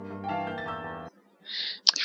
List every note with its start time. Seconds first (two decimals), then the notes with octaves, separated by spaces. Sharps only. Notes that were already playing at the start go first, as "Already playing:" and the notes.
Already playing: G2 A#3
0.11 G2
0.24 G5
0.29 E3 F5 A5
0.47 A#3 G6
0.58 A6
0.66 E2 E6 G6
0.84 E2